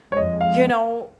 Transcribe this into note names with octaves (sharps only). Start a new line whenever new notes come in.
C#5
F2 F3 G#3 D#5
F5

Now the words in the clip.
you know,